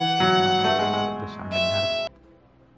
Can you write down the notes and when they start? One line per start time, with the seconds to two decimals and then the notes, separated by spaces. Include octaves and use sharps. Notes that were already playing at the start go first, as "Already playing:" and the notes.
Already playing: E3 F#5
0.20 F#3
0.64 A3
0.79 G#3
0.93 G#3
1.52 E5